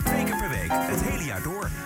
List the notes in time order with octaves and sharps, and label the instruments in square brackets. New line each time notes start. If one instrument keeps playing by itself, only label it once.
[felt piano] E2 E3 C5 [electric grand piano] G#3 G5 B6
[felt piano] A5 [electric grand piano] G#6
[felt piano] C4 D#5 F5 [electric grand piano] G5 A#5
[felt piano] D2 C#3 [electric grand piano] G3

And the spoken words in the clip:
Twee keer per week. Het hele jaar door.